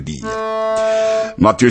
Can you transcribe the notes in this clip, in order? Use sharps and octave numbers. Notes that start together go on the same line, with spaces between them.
A3